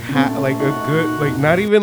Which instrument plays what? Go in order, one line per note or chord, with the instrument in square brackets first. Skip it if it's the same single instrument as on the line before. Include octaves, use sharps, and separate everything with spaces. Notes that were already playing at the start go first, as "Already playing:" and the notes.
Already playing: [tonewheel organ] A#2
[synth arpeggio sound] C#4
C4
[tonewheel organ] A3
[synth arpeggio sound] C#4
[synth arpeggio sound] D#4 [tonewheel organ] F#4
[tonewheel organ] A#2
F2